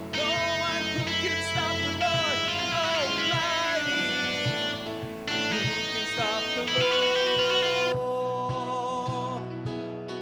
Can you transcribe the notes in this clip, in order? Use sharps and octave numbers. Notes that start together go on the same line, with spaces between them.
D#4
E4
E4
F4
F4
E4
F#4
E4
F4
E4
D#4
D4
D4
D#4
E4
F4
F#4
F#4
G4
F#4
F4
F#4
F4